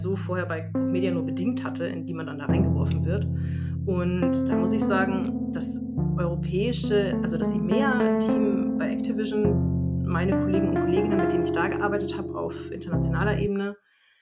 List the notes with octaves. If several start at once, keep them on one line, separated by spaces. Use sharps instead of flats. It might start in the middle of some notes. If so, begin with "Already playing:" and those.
Already playing: G#2 E3
C4
F2 C3 E3
C4
A3
B3
D2 D3 F3
B3
A3
G#3
A3
A3
C4
E2 C3 F3
D4
E4
F4
G#4
E4
F4
C2 C3 E3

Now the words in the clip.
so vorher bei Koch Media nur bedingt hatte, in die man dann da reingeworfen wird. Und da muss ich sagen, das europäische, also das EMEA-Team bei Activision, meine Kollegen und Kolleginnen, mit denen ich da gearbeitet habe auf internationaler Ebene,